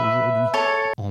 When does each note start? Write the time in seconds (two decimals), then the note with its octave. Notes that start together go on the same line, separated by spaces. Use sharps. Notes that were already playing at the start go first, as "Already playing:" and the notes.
Already playing: B4 E5
0.54 A4 C#5